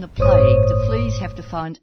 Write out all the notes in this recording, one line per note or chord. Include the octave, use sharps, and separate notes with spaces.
G1 A2 C5 C#5 D#6